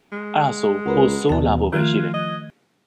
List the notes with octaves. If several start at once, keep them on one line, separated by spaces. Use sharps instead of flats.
G#3
C#2 F#4 A#4 B4
D#2 B2 E3 D5 A5
D#3 F3 A3 F4 F#6 G#6
D#5